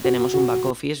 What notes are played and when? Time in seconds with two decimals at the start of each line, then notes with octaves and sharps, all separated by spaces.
0.05 F#4
0.34 F#4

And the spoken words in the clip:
tenemos un back office,